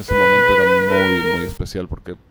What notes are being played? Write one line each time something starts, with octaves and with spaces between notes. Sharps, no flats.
B4
A#4